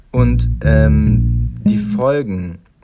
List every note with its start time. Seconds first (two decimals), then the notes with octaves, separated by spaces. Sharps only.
0.17 A#1
0.65 D2
1.07 A#1
1.66 G#3